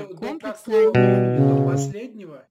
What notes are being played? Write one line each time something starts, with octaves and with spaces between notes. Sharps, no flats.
A4
B2 G3
C#3